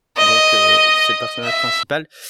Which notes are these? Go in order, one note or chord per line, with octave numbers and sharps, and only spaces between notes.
D#5
E5